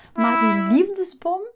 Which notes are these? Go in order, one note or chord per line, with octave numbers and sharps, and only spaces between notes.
E4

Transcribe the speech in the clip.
Maar die liefdesbom,